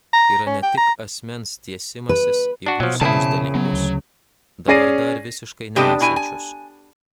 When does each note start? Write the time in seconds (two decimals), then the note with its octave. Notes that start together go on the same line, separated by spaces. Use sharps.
0.13 A#5
0.47 C#4
0.63 G5
0.78 A#5
2.09 B4
2.66 D4 F#4
2.80 B2 F3 F#3
3.01 A#1 C#3 E4 A5
3.55 F#3 B3
3.73 D2
4.68 C#4 G#4 D5 A#6 C7 D#7
5.76 C3 G#3 B3 D4 G4 A4
6.01 B2 E4 G#5
6.16 G#5